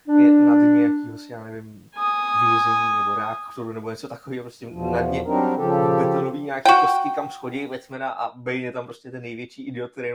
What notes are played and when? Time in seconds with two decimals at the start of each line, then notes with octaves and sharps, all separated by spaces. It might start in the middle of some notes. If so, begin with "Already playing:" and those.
0.08 D4
1.96 G#5 D#6
4.71 E2 B2 F3
5.26 F#3 G3 C4 D4 D#4 A#4
5.57 C#3 F3 G4 A4
6.65 F#4 G5